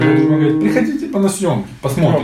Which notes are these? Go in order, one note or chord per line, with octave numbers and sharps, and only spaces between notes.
D#3